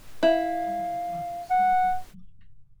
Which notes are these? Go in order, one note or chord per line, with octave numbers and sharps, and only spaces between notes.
E4 F5
F#5